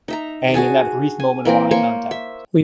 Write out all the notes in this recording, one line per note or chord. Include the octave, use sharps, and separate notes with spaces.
D#4 E5 A#5
F#4 G#4 G#5 A5
G#5
E3 A#3 C4 A#4
A#3 C5 C#5 C#6
E5